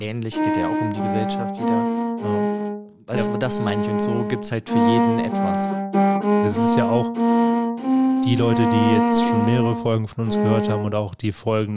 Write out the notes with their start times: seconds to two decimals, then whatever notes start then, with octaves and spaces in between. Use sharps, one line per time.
0.34 D#4
0.96 G3
1.59 A#3
2.20 G#3
3.14 G#3
3.45 G#3
4.69 A#3
5.31 G3
5.94 G3
6.24 G#3
6.55 A#3
7.17 A#3
7.79 C4
8.41 A#3
10.28 G#3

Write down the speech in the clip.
ähnlich geht ja auch um die Gesellschaft wieder. Ja. Weißt du, das meine ich. Und so gibt's halt für jeden etwas. Es ist ja auch die Leute, die jetzt schon mehrere Folgen von uns gehört haben und auch die Folgen